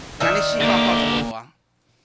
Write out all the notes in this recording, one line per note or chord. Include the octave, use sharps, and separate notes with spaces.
D#3 D5 E5
D3 A#3 G4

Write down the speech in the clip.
今日四百九十五啊，